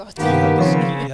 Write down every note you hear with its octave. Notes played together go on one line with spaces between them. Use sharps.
G2 D#3 A#3 B3 G4
C#3 F3 C4 C#5